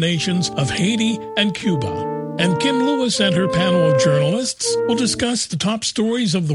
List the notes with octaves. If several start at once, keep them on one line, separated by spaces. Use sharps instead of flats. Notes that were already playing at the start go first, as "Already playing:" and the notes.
A2 A3 D4 G4
A4
D#3 A#3 D4 A4
A#4
A#2 A3 C4 C5
A#2 A3 D#4 A#4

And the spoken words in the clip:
nations of Haiti and Cuba. And Kim Lewis and her panel of journalists will discuss the top stories of the